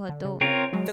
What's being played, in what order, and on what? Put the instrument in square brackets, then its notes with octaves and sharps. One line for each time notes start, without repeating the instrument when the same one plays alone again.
[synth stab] D3
C#3
[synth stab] C#3 [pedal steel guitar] C4 F4 A#4 C#5
[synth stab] F#3 G#3